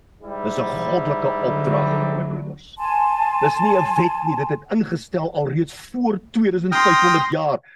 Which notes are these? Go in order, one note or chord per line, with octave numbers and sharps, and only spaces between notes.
G#2 G3 E4
D3 F#3
G#5 A5 C6
G5 C6 D#6 F6 A#6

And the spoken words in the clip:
Dis 'n goddelike opdrag, my broeders. Dis nie 'n wet nie. Dit het ingestel alreeds voor 2500 jaar